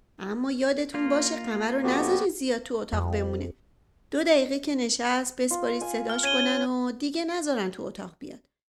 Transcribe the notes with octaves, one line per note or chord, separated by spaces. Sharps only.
A#3 F4
F2 B3 F#4 G4
F2
F4
F5 G#5
F6
C#4 G#6 D#7 G7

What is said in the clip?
اما یادتون باشه قمر رو نذارین زیاد تو اتاق بمونه. دو دقیقه که نشست بسپارید صداش کنن و دیگه نذارن تو اتاق بیاد.